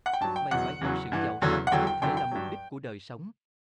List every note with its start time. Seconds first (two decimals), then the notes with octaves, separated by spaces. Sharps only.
0.06 F#5
0.13 G5
0.21 G2 F#3 A5
0.36 G5
0.51 E2 B2 F#3 F#5
0.81 E2 C#3 F#3
1.12 G2 E3
1.42 E2 D3 F#3
1.67 F#5
1.72 E2 D3 F#3 G5
1.87 G5
2.02 F#2 D3 F#3 G5
2.17 G5
2.32 G2 F#3